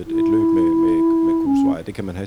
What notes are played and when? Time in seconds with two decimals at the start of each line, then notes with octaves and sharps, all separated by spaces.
0.06 E4
1.46 C#4